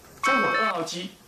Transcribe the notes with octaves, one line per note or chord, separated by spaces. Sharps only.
C#6 E6 G6 C#7
A6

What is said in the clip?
中火的二号机